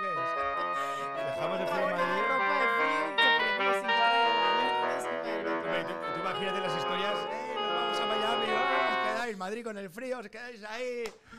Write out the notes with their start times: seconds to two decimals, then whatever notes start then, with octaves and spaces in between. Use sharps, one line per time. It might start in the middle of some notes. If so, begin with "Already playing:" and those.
Already playing: D#5
0.14 E3
0.34 C#3
0.54 F2
0.74 C#3
0.95 C#3
1.14 C#3 E5
1.35 F2
1.56 F2
1.69 D5
1.75 C3 D#5
1.97 C3 C5
2.16 A#3 C5
2.38 G3
2.58 A#3
2.77 D#3
2.99 G3
3.19 D#3 A#4
3.39 G3 B4
3.59 G3
3.80 G3
3.89 A#4
4.00 A#3
4.20 E2
4.41 B2
4.61 B2
4.82 E2
5.02 E2
5.22 E2
5.42 E2
5.62 E2
5.82 E2
6.03 F#3 A4
6.24 B2
6.34 G#4
6.44 F#3
6.65 C3
6.85 F3
7.05 D2
7.25 D2 A4
7.46 D2
7.56 G#4
7.67 F3
7.86 D2
8.07 C3
8.27 D2
8.47 C3 F#4
8.68 C3
8.88 C3